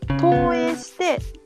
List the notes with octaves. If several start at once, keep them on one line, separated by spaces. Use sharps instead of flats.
C#3
B3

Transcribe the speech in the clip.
投影して、